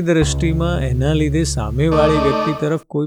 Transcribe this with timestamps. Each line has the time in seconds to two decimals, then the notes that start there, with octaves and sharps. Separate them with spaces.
0.22 C#2
1.92 A3 D#4 D5